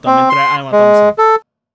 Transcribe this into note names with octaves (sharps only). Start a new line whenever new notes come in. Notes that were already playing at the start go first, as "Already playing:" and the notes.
C4
C6
G#3
A4